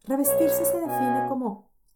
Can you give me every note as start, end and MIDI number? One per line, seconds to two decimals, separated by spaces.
0.25 0.75 35
0.25 0.75 73
0.85 1.30 47
0.85 1.30 58
0.85 1.30 61
0.85 1.30 66
0.85 1.30 75
0.85 1.30 80